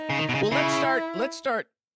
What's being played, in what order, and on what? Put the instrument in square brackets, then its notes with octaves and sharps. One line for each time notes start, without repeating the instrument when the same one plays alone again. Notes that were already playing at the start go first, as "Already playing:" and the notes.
Already playing: [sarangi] D#4
[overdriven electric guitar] C#3
D#3
B2
C#3
[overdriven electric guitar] C#3 [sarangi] E4